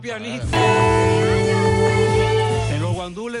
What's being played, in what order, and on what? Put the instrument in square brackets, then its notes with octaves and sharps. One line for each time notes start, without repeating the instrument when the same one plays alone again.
[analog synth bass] A2 [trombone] G3 [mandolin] E4 F#4 [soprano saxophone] A4